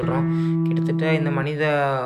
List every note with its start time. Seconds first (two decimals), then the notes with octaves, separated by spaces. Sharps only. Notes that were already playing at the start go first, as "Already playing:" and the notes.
0.03 E3